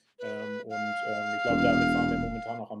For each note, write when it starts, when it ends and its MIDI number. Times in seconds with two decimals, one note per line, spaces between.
0.19 0.62 71
0.70 2.57 77
1.49 2.37 28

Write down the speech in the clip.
Ähm, und ähm, ich glaube, damit fahren wir momentan auch am